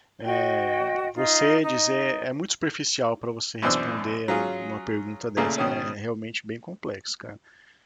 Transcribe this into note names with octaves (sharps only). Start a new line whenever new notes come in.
F#4 D#5 G5
D#4 F4
D#4
F#2 B2 E3 D4 C5 E6
F#3 C#4 F4 G#4
A#2 C#3 A3 A#3 G#4
B2 D#3 C#4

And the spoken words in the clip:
É, você dizer é muito superficial para você responder uma pergunta dessa. É realmente bem complexo, cara.